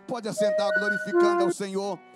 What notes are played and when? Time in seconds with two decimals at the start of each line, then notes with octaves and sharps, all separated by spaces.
0.38 D#5
0.71 F#6
1.12 F4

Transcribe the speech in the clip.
Pode assentar glorificando ao Senhor